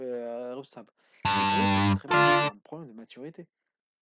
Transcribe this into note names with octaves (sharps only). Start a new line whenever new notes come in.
G2
F4 A4 D5